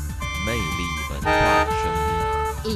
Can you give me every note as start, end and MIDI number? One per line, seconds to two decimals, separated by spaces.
0.21 1.06 84
0.21 1.06 86
1.26 1.62 63
1.26 1.62 68
1.26 1.62 70
1.26 1.62 79
1.26 1.62 81
1.26 1.62 82
1.67 2.50 69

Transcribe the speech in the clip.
魅力文化的声音。